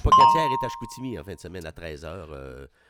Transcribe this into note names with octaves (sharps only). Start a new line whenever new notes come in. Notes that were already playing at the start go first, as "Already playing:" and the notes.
C6
A#5